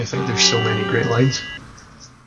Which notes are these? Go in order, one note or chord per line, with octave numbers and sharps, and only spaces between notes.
F#2 G4
B6 F7 F#7
G#6